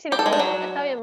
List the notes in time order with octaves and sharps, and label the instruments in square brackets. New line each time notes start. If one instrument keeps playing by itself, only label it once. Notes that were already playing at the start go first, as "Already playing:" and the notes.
[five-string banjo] G4
A4
G#3
D4
F#3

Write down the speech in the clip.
sin esposas. Está bien,